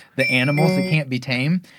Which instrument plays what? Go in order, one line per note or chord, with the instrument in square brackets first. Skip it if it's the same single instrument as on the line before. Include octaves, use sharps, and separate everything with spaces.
[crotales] D7
[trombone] F#3 [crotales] C7